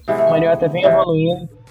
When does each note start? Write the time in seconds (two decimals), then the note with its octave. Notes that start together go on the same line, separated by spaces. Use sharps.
0.08 C3 E3 G#3 B3
0.18 A3
0.29 B3
0.83 C3 E3 G#3